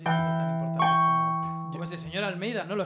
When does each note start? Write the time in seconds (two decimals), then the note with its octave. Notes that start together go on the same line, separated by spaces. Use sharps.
0.06 E3 G5
0.79 G5 C#6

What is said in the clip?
distritos tan importantes como, como ese señor Almeida, no lo